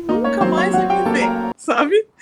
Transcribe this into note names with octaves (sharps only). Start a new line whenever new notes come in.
A#3 D#4 D#5
C#4 C#5
F#3 C4 C5
C#4 C#5
F#3 F#4 F#5
G4 G5
A#3 A4 A5
A#4 A#5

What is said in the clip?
nunca mais vai me ver, sabe?